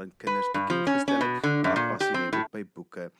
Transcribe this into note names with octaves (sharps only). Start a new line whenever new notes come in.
B4
G2
F3
C#4
C#4
B2
D3
F#2
A#2
G4
C4
A2